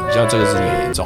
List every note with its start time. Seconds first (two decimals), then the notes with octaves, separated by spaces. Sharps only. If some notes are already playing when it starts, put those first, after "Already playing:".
Already playing: F#4
0.08 D5
0.23 E4 C#5
0.39 B4
0.54 F4 A#4
0.70 F#4